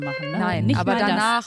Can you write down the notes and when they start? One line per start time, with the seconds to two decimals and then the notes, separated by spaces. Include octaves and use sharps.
0.02 C5
0.23 C#5
0.39 G#3
0.52 A2
0.87 B4
1.01 C4
1.22 A5